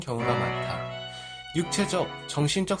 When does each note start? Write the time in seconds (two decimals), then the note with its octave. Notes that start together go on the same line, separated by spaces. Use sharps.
0.18 B2 F#3 B3 D5
0.53 E5
0.89 F#5
1.60 C#3 E3 B3 G5
1.96 F#5